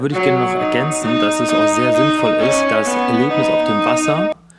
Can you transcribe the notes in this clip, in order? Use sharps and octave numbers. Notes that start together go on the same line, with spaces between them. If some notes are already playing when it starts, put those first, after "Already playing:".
F#3
D#4
D#4
D#4
D#4
C#4
B3
D#4